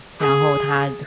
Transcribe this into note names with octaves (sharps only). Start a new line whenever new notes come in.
G#4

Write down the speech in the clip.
然后他